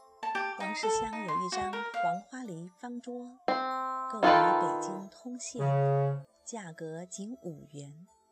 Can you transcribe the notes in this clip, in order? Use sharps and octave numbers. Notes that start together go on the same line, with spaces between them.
A5
G4
D#4
A4
D#4
C6
F#4
A#4
F5
C4
D#3 F4 A4 B4 G5
C#3